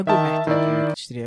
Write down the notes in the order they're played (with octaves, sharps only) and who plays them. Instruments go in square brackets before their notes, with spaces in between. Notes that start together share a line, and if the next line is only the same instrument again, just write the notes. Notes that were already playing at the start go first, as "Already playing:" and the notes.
[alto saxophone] D#3 [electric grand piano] E5 A5
[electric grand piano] D#3 D5 [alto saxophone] E4